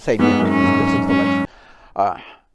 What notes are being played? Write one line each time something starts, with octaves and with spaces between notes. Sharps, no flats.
G#2 B3
G#2
F#2
G#2 C#4
G#2
C#4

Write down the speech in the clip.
Sejmie zdecydować?